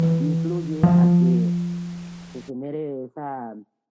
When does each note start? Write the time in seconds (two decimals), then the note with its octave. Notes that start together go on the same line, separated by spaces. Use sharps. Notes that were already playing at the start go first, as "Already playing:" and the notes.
Already playing: E3
0.83 F3